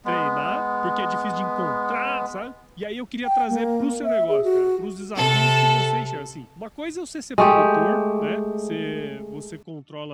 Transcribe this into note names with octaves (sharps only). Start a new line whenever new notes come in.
G#3 B3
G5
A#3
E5
G#4
F#4
C3 A4
G#3 A3 G4